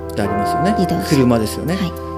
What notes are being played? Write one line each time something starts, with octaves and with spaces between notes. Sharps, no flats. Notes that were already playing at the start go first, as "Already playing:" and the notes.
D#4 F4 A4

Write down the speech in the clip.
ってありますよね。自動車。車ですよね、はい。